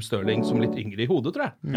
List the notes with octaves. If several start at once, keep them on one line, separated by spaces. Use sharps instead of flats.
G2 D3 F#3 A3 D4